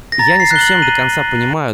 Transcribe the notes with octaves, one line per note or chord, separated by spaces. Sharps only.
A#6
A#5 A6
C7
F#6
G7
F#7
A#5 D#7